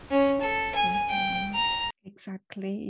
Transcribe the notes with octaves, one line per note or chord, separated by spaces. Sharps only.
C#4
A4
G#5
G5
A#5